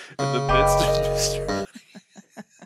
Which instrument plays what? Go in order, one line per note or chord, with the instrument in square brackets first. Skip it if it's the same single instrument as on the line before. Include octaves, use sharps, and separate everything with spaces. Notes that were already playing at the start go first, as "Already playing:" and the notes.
[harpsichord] C#3
[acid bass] F#1 [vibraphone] B4 D#5 B5 [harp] G5 D6
[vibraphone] A#4 [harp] D#5
[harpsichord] G2